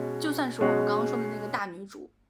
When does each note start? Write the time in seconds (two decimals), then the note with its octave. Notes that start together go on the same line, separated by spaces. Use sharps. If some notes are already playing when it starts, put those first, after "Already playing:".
Already playing: B2 G#3 C#4 F#4
0.60 B2 G#3 C#4 F#4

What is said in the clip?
就算是我们刚刚说的那个大女主，